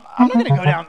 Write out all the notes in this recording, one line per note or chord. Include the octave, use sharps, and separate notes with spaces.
B3
A#3
C#3
D3